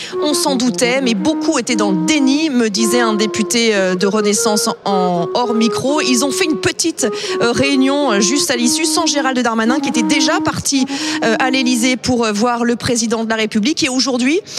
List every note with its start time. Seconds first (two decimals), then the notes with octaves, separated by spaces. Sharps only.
0.12 F#4
0.30 F4
0.46 F#3
0.65 F3
0.82 F3
0.94 G#3
1.00 F#3
1.18 D#4
1.70 D#4
2.76 F4
3.76 F4
3.83 F#4
4.00 A#4
4.13 A#4
4.18 G#4
4.36 A#4
4.89 G#4
5.16 F#4
5.42 G#4
5.87 F4
5.94 F#4
7.00 G#4
7.22 G#4
7.27 F#4
7.54 F#4
7.63 G#4
7.72 F#4
8.00 F#4
8.07 F4
8.54 F4
8.60 D#4
9.66 D#4
9.80 C#4
9.93 D#4
10.73 C#4
10.88 C#4
10.99 D#4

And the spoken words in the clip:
On s'en doutait, mais beaucoup étaient dans le déni, me disait un député euh, de Renaissance en hors micro. Ils ont fait une petite euh, réunion euh, juste à l'issue sans Gérald Darmanin qui était déjà parti à l'Élysée pour voir le président de la République. Et aujourd'hui,